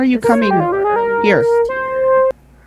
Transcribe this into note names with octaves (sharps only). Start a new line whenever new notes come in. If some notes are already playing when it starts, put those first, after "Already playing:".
A#4
C#5
C5
G4
F4
G4
G#4
A#4
C5